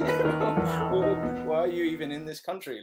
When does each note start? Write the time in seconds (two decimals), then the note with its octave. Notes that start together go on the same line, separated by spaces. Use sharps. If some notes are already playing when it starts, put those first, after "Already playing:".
Already playing: D#2 A#4
0.08 B4
0.25 D#3 A#4
0.41 A4
0.57 E2 A#4
0.80 A4
0.91 B2
1.02 D#4
1.23 B3